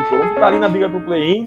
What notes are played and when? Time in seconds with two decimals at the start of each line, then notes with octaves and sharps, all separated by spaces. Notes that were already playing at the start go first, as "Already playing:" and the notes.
Already playing: A4
0.13 A4
0.22 G#4
0.37 C#4
0.52 D#4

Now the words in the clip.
O Toronto tá ali na briga pro play-in.